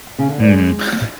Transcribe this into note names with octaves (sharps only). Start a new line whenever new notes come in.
C#3
D3
G2
G#3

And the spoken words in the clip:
Hmm.